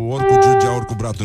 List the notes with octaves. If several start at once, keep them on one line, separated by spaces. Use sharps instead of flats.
G4